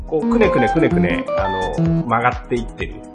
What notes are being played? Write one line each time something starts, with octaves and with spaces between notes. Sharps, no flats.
A#3
C5
G5
E4
F3
C4
D5
A5
E3